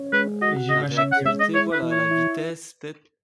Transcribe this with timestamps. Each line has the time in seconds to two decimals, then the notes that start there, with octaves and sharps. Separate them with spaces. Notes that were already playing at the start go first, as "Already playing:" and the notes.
Already playing: C#4
0.13 G#3 B4
0.41 F#4 D#5
0.70 C#3 D#5
0.98 C#4 E5
1.12 F#5
1.26 G#3 E5
1.40 D#5
1.54 E4 C#5
1.73 B4
1.83 E3
1.92 C#5
2.11 E4